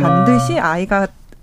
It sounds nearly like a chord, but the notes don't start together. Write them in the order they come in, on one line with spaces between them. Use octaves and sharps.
C#5 D6 F5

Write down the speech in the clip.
반드시 아이가